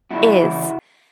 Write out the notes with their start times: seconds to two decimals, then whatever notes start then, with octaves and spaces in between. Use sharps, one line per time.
0.11 F#2 E4 F#4
0.39 C#3 E3